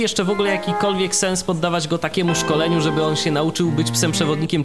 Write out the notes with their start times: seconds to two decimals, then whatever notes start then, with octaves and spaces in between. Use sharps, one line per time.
0.25 F4 F6
0.45 D#4 D#5 G#5
0.64 F4 G#4 G#5
2.28 E2 A3 G4 C5 E5 E7
3.64 A#2
4.12 G3